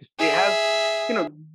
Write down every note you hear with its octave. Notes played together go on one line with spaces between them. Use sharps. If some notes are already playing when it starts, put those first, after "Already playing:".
G#4 E5